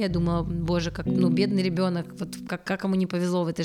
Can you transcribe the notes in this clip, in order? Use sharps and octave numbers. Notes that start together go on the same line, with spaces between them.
G#1 G2 D3
C#3 F#3 B3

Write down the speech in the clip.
Я думала, боже, как, ну, бедный ребенок, вот как, как ему не повезло в этой